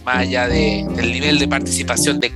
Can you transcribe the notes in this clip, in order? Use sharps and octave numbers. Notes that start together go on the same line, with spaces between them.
F#2
D#3 G3
F2
D3 F3
F2
D3 F3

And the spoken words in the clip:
más allá de, del nivel de participación de